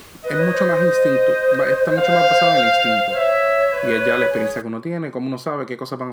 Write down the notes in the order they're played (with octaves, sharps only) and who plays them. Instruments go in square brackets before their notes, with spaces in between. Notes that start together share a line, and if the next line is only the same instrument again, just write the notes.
[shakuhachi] B4 [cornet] D#5
[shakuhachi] C#5
C5
C5
C5
[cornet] F5
[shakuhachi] C5
[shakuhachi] C#5 [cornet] E5
[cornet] B4
G#4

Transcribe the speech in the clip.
Es mucho más instinto, está mucho más basado en el instinto. Y es ya la experiencia que uno tiene, cómo uno sabe qué cosas van a